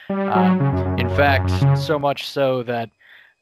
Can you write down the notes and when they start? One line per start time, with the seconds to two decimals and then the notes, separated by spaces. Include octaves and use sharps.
0.09 G3
0.35 F#3
0.60 C#3
0.73 F#2
0.85 F#2
0.98 F#2
1.11 F#2
1.28 F#2
1.44 F#2
1.61 C#3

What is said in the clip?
Um, in fact, so much so that